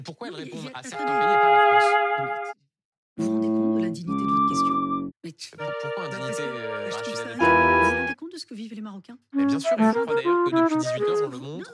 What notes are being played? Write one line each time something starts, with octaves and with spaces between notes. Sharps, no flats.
G#4 F5
A2
C#2 D6
F#1
A#4 D5 F6
E2 E4 F4 G4 A#4 B4 G#5
C#4
E5
A3
A#4
A#4
F4
E4
D#4
D#5
G#4